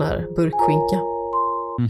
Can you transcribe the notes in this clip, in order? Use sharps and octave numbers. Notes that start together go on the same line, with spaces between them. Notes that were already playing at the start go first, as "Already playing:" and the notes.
Already playing: F4 G#4 C5
G#5
F4 A#4 C#5 A#5
C6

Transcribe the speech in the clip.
här burkskinka.